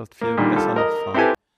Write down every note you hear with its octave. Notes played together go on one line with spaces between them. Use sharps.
A#3
A#2 D3 D#3 G3
G3 F4 A4
A#4 D#5
C4 E4 G4 A4 B4 G#5